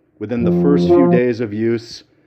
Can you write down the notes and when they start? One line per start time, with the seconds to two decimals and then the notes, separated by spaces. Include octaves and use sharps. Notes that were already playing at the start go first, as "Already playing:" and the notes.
0.39 F2
0.87 F3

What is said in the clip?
within the first few days of use,